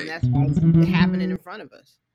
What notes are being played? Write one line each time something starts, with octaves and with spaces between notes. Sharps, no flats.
B2
C#3
D3
F#3
E3
E3
F#3
F#3